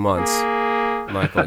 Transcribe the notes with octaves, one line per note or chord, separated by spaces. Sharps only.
A#3 G#4